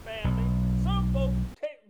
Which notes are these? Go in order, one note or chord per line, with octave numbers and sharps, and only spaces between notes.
B1